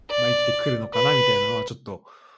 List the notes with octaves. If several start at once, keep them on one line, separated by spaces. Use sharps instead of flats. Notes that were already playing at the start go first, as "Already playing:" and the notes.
D5
B4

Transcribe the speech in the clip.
まあ、生きてくるのかなみたいなのはちょっと